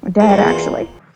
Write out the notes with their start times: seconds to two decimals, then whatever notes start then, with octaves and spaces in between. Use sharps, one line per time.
0.20 G#2
0.29 F#2
0.39 E2
0.48 A#2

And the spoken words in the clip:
dead actually.